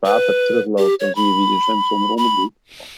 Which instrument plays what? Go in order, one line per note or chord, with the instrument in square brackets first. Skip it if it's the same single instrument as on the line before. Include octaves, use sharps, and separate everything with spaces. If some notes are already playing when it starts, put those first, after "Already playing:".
[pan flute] B4
G4
C#5
B5
B5